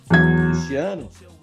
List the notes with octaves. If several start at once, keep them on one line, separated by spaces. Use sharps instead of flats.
E2 F#3 G#6